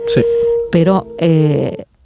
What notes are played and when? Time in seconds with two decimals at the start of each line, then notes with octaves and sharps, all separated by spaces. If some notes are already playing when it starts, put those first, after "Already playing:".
Already playing: A#4
0.64 C3 E3 A3 A#4
1.00 A#4
1.36 A4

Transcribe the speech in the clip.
Sí. Pero, eh,